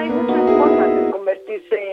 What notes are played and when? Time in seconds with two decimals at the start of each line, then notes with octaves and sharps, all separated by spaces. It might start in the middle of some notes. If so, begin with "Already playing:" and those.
Already playing: A#3
0.09 B3
0.29 D#4 F#4
0.47 E4 G#4
0.66 E4 G#4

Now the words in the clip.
hay muchas formas de convertirse